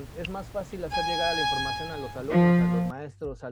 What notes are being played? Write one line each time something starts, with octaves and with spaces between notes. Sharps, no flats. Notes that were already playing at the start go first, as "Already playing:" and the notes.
G#5
F3